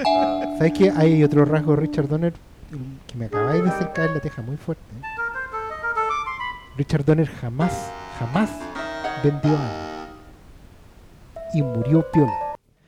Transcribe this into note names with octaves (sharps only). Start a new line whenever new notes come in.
D4 E5 F#5 G#5
D4 G#4
D#2 D3 A4
D#3 G3 C4 G4 G5
C#5
A5
A#4
C5
A4
D#5
A#4
A4
D6
C6
B5
F#2 G4 A#4 F5
D4 E4 G#5
F2
D#3 C#4 E5
C#5 D#5 F#5
D#2 D#5 G#5
E5
B4
D5
C5
A5
A#5
D5